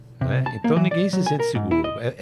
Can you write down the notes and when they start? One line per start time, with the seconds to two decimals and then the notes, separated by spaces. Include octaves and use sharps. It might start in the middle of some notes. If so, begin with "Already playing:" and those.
0.21 C3
0.46 A5
0.64 A#3
0.76 E3
0.91 D5
1.13 F#3
1.26 G#5
1.40 A#4
1.55 G#2
1.71 E4
1.84 D#5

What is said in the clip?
Né? Então ninguém se sente seguro. É,